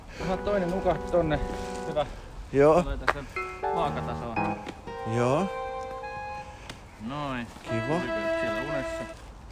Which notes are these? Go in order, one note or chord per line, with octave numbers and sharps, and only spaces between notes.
F#3 G3 B3 F#4 G#4 B4
F#4 E6 C7 D#7
G4 A4 D5 F#5 G#5 A5
D#2
G#2 E3 G5 G#5 A#5 D#7
A#4 C5 G5
G#5
E4 E5